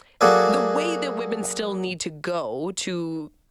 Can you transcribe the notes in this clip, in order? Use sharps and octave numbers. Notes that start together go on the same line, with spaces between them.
F#3 A#3 F#4 G#4 A4 D5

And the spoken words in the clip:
the way that women still need to go to